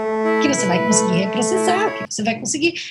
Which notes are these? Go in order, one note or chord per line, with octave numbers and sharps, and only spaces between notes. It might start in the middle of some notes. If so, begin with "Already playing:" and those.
Already playing: A3
E4
B4
A3
A3
E4
C#5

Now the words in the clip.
que você vai conseguir reprocessar, que você vai conseguir.